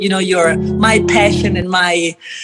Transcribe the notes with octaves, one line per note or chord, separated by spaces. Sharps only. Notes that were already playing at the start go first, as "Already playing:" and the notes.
Already playing: G#4
F2 C#3 F3 G#3 F#4
F#4
F4
F2 C3 F3 G#3 D#4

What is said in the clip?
You know, your my passion and my